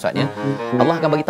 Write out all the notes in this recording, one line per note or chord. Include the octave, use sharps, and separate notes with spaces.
G#2 C#3
G#2
C#3
A#2
B2
E3
D#3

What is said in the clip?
ustaznya Allah akan bagi